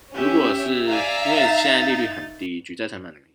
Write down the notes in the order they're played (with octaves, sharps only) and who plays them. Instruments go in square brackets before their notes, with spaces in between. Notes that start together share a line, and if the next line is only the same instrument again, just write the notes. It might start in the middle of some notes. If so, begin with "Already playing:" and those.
[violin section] C#4 [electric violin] G4 E5
[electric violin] D5 G#5 [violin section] E5 F5 A#5
[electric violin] D#4 A6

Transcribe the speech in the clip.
如果是因为现在利率很低，举债成本